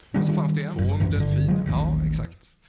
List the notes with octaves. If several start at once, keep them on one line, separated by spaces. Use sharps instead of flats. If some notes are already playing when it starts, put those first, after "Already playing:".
D#3 G3 D4
F#1 F#2
C2 F#2 A2 E3
G1 D3
F3 F#3 G#3
D#1 A1 D#2